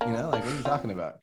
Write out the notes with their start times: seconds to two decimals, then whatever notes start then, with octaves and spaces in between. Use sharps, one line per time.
0.01 A#3 D4
0.33 A#3 D4
0.65 C4 F4